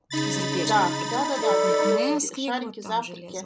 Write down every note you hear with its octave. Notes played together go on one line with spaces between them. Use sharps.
C#3 D#4 B5 A6
A4 D5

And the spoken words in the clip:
зарубежные да, продукты. Да, да, да. Nesquik, шарики, завтраки.